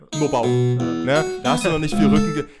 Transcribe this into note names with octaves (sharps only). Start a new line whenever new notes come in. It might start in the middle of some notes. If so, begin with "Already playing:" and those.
D#4
B2
E2
F#4
B3
D#6
C#2
A4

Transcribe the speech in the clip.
Nur Bauch. Ja. Ne? Da hast du noch nicht viel Rücken...